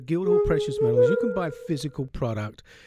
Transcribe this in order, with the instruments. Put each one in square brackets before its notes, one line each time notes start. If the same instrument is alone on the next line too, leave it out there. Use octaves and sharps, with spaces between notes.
[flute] G#4
A4
B4
A#4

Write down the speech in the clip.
Guildhall Precious Metals. You can buy physical product.